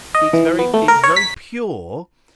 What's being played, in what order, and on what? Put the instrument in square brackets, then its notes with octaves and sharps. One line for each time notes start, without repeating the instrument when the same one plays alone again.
[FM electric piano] D#5
E3
B3
A3
A#4
C#5
B6